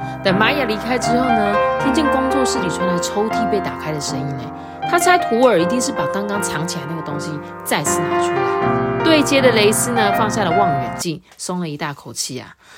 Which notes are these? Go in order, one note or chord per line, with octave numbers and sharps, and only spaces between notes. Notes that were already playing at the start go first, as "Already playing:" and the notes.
Already playing: C2 C3 D#3 G5
C2 C3 D#3
D#2 D#3 F5
F5
G5
D#5
C5
D#2 D#3 A#4
C5
G4
F2 F3 A#4
C5
F2 F3 F5
F2 D#3
F2 D#3 G5
F5
D#5
G2 F3 C5
C5
G2 F3 A#4
G2 F3
G2 F3 F4
F4
G4
C2 A#2 F3 G4
A#4
C2 A#2 F3
G5
F5
C2 A#2 F3 D#5
F5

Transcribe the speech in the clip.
等玛雅离开之后呢，听见工作室里传来抽屉被打开的声音呢，他猜图尔一定是把刚刚藏起来那个东西再次拿出来。对接的雷斯呢放下了望远镜，松了一大口气啊！